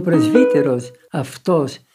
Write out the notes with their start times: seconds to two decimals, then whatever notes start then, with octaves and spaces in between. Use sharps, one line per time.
0.13 D#4
0.35 B4